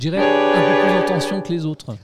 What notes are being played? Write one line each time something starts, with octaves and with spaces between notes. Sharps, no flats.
D4 G4 G#4 B4 C#5 D5